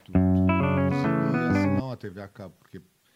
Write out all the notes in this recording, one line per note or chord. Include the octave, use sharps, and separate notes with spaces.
F#2
E4
C#3 D4
C#4
B3
E3 A3
B3
G2
D4
C#4